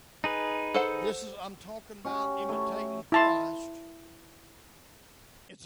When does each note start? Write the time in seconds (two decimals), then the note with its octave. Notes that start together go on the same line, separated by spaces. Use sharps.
0.24 D#4 G#4 B4
0.74 A4 C5 F#5
2.05 C#4 F#4 G4
2.49 A3 E4 E5
3.12 E4 A5 C6